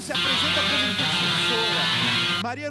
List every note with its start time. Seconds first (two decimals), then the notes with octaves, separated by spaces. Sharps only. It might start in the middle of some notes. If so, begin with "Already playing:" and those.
0.15 F3
0.25 F#3
0.35 E3
0.45 F3
0.54 G3
0.68 G#3
0.99 D3
1.04 D#3
1.13 F3
1.24 F3
1.31 E3
1.38 F3
1.72 E3
1.78 F3
1.83 E3
1.92 A#2
2.02 B2
2.12 F3